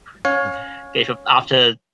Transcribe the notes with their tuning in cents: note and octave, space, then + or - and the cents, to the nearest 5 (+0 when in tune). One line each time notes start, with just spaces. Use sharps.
C#4 +0 C#5 +0 F5 +30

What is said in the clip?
Mm-hmm. Gave up after